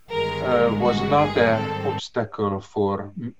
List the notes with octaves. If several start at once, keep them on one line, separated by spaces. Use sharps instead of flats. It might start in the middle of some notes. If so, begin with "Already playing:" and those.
G1 G2 D#3 G#3 A#4
A#4
F#4
G#4
G#2 D#3 G3 C4 A4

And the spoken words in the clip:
uh, was not an obstacle for